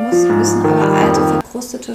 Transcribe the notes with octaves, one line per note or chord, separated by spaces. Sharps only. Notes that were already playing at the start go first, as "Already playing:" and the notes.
Already playing: D5 F5
F3
G#2
F3
D#3
G3
F2
D#3